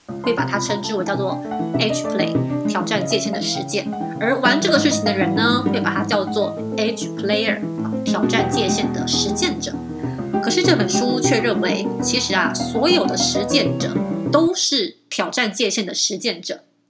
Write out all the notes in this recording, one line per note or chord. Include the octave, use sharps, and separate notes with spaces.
C#2
F3 C6
C3 A#5
C#2 B5
C#2 A#5
A3 A5
E3
G#5
C3
D4 G5
A3
F#5
E3
C3 E5
D4 D#5
A3 D5
E3 D#5
C3
D4
G#3
E3
C#3
D#5
C#4 E5
G#3
F5
E3
C#3 G5
C#4
G#3
F#5
E3 G5
C#3
G5
C#4
G3 E5
E3
D#5
G#2
G#2 D#5
G3 F5
E3 F#5
G#2
G#2
G3
E3
G#2
G#2
G#3 F#5
E3 D#5
A2 A4
C4 A4
G#3
E3
A2
C4
G#3
E3
A2
C4
G#3
B2 F#4
E2 G4
E2 G4
G#3 G4
B2 F#4
E2
E2 G#4
G#3 G4
B2
E2
E2
D#3
C3
C#2
G#3 G4
D#3 F#4
C3 F#4
C#2 F#4
G#3 G4
D#3 F#4
C3 G4
C#2 F#4
G#3 F#4
A#4
G3 A4
B2 A#4
E2 B4
B3 B4
G3
E5
B2
E2 F5
B3 F#5
G3 G5
B2 F#5
E2 F5
B3 D#5
E3 C#5
C3
C#2
G3
E3
C3